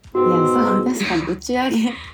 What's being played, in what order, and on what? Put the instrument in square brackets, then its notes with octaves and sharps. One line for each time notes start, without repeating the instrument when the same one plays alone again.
[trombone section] G#2 B2 [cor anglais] C4 [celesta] F#4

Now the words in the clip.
いやそう確かに打ち上げ